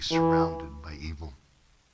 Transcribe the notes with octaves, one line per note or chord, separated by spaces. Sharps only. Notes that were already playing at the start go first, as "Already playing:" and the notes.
E3